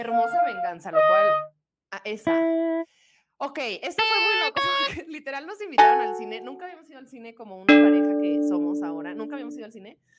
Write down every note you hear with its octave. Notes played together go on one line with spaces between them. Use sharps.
F5
D#5
E4
A4
C#5
F#4 A4 G#5
D4 A4 D5